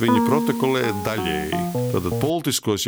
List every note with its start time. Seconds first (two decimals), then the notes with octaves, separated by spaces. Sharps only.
0.08 B3
0.16 A#3
0.84 G#3
1.18 F#3
1.53 F3
1.75 B2
2.12 A#2